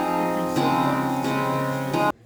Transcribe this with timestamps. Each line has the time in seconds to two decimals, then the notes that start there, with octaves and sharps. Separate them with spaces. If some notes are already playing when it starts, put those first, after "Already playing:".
Already playing: F3 C4 D#4 G#4
0.56 C#3 F3 G#3 C4
1.24 C#3 G#3 C4
1.93 F3 G#3 D#4